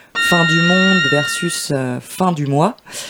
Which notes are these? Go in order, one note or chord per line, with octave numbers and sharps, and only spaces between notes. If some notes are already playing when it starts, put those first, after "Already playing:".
F6 A#6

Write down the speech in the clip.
fin du monde versus euh, fin du mois,